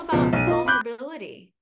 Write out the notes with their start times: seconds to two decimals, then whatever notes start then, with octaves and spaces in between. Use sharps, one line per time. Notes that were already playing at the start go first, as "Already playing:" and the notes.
0.12 C#2 B2 F3
0.33 B1 D#7
0.47 F4 D#5
0.66 B5 D6 F#6 G6